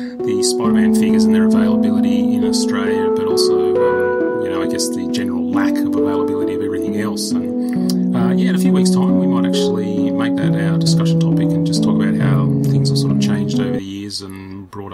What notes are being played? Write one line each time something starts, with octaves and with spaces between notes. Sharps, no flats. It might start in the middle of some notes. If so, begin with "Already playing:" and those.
Already playing: B3
F#4
A3
A3
B3
B3
A4
A4
F#4
B4
E4
B3
B3
D4
A4
E4
G#3
B3
F#3
F#3
F#3
C#4
G#4
C#4
E3
E3
D4
A3
C#3
C#3
G#3
B3